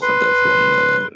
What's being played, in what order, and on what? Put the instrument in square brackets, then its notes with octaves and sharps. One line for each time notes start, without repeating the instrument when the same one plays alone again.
[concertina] B4 C6